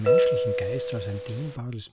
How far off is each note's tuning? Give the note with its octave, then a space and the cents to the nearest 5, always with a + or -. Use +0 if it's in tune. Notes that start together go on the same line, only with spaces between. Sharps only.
B4 +0 D#5 +15